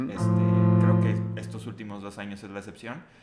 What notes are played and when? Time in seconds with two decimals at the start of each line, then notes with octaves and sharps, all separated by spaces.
0.15 A2 F3